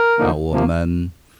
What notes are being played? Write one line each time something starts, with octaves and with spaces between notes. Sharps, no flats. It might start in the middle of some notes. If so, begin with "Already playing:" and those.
Already playing: A#4
D3 F3 A#3 D#4
C3 F3 A#3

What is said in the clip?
啊，我们